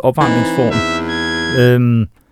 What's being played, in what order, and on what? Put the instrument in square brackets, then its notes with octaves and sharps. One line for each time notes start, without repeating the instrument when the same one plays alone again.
[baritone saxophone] E3 [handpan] C4 D#4
[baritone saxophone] E2 [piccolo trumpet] E5
[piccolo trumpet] G#6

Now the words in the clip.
opvarmningsform. Øhm,